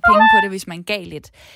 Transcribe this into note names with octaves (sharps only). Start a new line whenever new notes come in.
F5
C6
D#5
A5